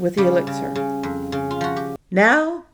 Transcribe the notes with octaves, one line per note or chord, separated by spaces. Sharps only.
C#3 G3 G4
C#3
C#3
F2
C#3
F4
F3 F#4
G4